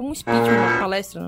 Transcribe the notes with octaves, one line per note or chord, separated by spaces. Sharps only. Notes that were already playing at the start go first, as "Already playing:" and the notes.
A#2 C#3
D3
C#3
B2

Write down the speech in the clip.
um speech, uma palestra,